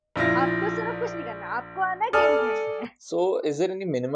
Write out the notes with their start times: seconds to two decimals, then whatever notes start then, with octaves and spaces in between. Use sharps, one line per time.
0.16 A#1 E4 F4 A#6
2.13 A4 D5 G#5 D#6 F6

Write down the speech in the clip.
आपको सिर्फ़ कुछ नहीं करना आपको आना गेम खेलनी है। So is there any minimum